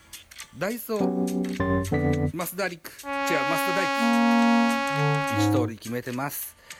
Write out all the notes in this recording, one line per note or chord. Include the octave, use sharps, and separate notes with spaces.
F#3 B3 C#4 G4
G#1 F#2 G4 C#5 C6 A6
F2 D3 B3 D5 B6
C#4
A#3
D3
G#2